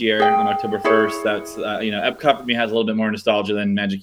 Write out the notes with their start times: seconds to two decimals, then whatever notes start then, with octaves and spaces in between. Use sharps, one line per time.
0.20 G#4 G5
0.84 E4 G#4 C#5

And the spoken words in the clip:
year on October 1st. That's uh, you know Epcot for me has a little bit more nostalgia than Magic